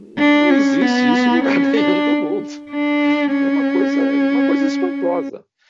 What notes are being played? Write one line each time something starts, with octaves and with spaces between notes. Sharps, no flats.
D4
C#4
B3
C#4
D4
D4
C#4